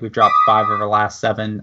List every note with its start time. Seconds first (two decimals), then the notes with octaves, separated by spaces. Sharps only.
0.21 D6 D#6 B6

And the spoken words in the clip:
We've dropped five of our last seven.